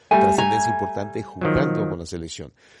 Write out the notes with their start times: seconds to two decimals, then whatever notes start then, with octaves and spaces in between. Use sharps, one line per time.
0.11 G3 A3 G#5
0.38 G#5 A#5
1.41 D#3 F3 F#3